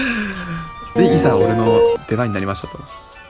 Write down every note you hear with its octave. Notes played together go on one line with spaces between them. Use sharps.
A#3
F#2
A#4
F3
A#4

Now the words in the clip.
でいざ俺の出番になりましたと